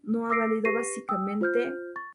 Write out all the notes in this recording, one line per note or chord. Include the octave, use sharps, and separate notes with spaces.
D6 E6 A#6 C7 D7
G4 B4 C#6 A#6 C7 D#7
G5 D#6 E6
F4 C5 F6 G6
C#6 A6